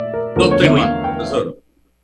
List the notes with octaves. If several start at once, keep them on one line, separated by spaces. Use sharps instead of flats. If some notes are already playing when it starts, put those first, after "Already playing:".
Already playing: A#2 A3 D5 E5
A#4
E2 D3 F3 A3 A#4
C#5
E5
F5
G5